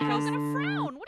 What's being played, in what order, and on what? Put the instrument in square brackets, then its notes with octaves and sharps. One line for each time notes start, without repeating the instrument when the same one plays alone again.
[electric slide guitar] D3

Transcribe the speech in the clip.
because we're all gonna frown. What